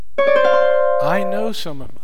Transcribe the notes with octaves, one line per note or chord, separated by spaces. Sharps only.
C#5
D5
C5
F5
C6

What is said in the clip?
I know some of them.